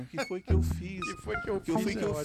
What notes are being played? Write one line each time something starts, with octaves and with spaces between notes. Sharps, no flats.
C#7
E2
D#6
F5
A3